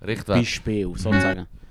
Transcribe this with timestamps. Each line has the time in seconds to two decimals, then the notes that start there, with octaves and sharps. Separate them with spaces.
1.12 C#4 F#4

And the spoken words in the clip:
Beispiel, sozusagen.